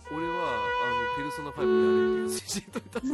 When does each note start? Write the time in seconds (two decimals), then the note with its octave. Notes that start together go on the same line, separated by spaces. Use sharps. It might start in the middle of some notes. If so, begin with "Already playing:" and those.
0.10 B4
1.58 A3 F#4